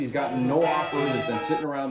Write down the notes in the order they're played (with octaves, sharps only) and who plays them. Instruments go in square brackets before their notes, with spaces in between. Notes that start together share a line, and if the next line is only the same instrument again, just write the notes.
[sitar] F3
[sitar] E3 F3 [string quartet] E5
[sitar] C3 D#3 G4
[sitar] D#4 A#4 [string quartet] G#5 E6